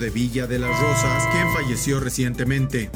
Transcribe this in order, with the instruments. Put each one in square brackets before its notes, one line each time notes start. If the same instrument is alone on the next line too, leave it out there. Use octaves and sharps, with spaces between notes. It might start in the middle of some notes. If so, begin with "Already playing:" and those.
[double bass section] A#2 C#3 E3 [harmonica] E4 B5 C6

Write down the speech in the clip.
de Villa de las Rosas, quien falleció recientemente.